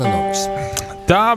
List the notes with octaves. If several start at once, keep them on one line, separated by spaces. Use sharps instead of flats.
G3